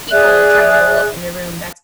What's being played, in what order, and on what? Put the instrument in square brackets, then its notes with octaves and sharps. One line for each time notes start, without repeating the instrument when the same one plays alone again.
[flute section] G#4 D5 E5 F#6